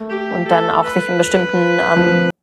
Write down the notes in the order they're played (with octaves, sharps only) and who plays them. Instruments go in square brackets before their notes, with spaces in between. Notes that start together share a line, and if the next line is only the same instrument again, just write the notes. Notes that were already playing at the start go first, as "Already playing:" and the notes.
Already playing: [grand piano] A3
[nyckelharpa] G4
A4
B4
[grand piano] F3